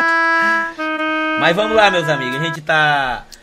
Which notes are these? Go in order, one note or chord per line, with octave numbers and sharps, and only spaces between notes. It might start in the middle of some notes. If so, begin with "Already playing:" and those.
Already playing: E4
D#4
D#4
D#4
E4
E4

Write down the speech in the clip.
Mas vamos lá, meus amigos. A gente tá